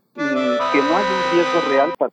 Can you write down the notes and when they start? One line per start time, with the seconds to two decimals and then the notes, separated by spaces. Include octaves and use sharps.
0.18 D4
0.36 D5 E5
0.60 C4 B5 D#6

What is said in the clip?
y que no hay un riesgo real